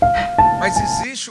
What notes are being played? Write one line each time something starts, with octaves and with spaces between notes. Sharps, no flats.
F5
A5
G#5